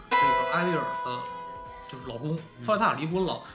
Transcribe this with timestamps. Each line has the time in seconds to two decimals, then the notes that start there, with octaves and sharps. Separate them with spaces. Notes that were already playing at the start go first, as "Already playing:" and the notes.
0.11 B4 C5 E5 B5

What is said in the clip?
这个艾薇儿的。就是老公，后来他俩离婚了，